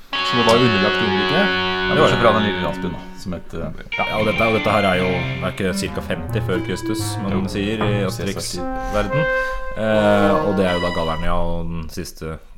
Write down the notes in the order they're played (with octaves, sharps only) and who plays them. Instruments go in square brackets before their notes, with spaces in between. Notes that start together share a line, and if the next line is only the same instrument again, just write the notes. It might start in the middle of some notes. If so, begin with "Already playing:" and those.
[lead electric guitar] F#3 C#4
[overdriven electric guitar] A#4
F2 C6
F4 G5
D4
F5
C3 G3
[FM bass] G3
D#2
E2
A#2
E4
G#2
F#1
A#1
D1
A#2
[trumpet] C4
C5
[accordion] D#3
B5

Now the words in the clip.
Så det var jo underlagt Romerriket. Ja, Bortsett fra den lille landsbyen, da, som het øh, Ja, og dette, og dette her er jo Det er ikke ca. 50 før Kristus, man Jo. sier, i Asterix-verden. Eh, og det er jo da Galernia og den siste